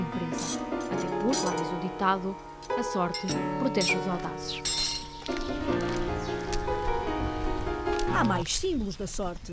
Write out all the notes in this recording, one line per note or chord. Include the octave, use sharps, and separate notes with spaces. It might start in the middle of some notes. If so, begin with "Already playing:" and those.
Already playing: A#2 A#3 B3
B3
A#3 D4
B3 D#4
D4 F4
D3 F#3 F4 G#4
F4 G#4
D#4 F#4
B4
F#4 A#4
G#4 B4
D3
F#3
F#4 A#4
D4 F4
D4 F4
D#4
A#2 F3 D4 F4
F4
D#4 F#4
F4 G#4
F4 G#4
F4 G#4
G#4 B4
F#4 A#4
G#4
D#4 F#4
D#4 F#4
F4 G#4
F4 G#4
B2 F#3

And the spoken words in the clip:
empresa. Até porque, lá diz o ditado, a sorte protege os audazes. Há mais símbolos da sorte.